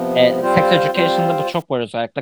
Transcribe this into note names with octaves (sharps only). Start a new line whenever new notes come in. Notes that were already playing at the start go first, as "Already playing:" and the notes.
Already playing: C3 F3 B3
G3 C4 F4 C5
G3 C4 F4 C5